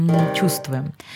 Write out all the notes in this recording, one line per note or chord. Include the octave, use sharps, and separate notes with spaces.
C3 D#3 G3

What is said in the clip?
чувствуем.